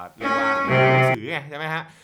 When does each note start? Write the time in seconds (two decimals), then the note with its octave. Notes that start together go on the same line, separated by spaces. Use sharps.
0.21 C#4
0.67 C3